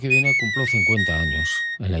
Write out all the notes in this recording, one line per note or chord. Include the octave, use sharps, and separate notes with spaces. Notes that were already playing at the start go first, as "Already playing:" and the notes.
D#7
C#7
B6
A#6
C#7
A#6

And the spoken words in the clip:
que viene cumplo 50 años en la